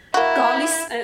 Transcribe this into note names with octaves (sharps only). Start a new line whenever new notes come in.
A#3 E4 F#4